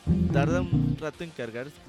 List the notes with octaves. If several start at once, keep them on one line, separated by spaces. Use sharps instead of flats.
F1 E2 F3 G3
A#1 D#2 D#3 E3
F#1 C#2 C4
A#1 D3 A#3 C4